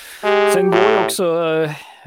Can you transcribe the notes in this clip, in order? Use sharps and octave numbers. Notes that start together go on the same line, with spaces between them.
G#3 G4
A2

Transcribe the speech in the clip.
Sen går ju också, eh,